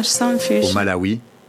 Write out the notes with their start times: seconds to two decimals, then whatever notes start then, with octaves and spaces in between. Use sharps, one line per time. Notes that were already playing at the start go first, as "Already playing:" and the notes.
0.14 F3
0.39 F3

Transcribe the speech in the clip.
Je s'en fiche. Au Malawi.